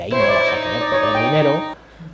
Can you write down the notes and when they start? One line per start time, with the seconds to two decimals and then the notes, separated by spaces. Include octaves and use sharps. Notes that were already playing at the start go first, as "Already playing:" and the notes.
0.11 E4 C5
0.20 C#5
0.29 D5
0.46 D#4
0.81 D5
0.92 C#5
1.03 D5
1.15 G5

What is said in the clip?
ahí no vas a querer perder dinero,